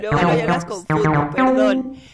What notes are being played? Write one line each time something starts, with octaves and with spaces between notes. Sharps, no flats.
D3
F3
D#3
F3
D#3
D#3
D3
C4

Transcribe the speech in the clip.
Luego, Talia ya las confundo, perdón.